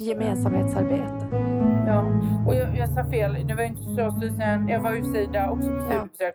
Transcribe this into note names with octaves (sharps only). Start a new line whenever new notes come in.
A1 G#2 B3
C#4
C#4
A1 A2 B3
A3
G#3
D#2 C#3
A1 G#2 F#3
G#3
A3
G#3
D#2 C#3 B3
C#4
B3
C#4